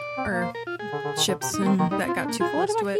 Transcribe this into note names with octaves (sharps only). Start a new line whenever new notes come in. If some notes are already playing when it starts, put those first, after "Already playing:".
Already playing: D5
C4
A#3
C5
A#4
F4
G#4
D3
D3
D#3
D3
C3 G4
D#4
A#3
D#3 C4
D#3 A#3
G3 D#4
C4
F4
C4
D4
A#3
F4 G#4